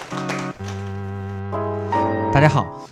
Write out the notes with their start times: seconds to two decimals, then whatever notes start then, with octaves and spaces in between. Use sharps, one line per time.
0.12 C#3 F#3 D#4
0.59 G2
1.52 G#3 E4 G#4
1.92 A2 C4 D4 A#5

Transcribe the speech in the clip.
大家好，